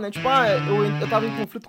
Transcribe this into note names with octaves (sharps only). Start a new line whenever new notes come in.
E3
D3
C#3